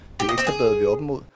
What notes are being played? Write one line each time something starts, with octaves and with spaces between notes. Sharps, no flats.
G4
D#5
C4
G#4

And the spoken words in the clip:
det er ekstrabladet, vi er op imod.